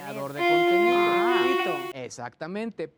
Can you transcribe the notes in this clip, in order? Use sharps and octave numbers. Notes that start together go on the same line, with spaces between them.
F4
F4
F#4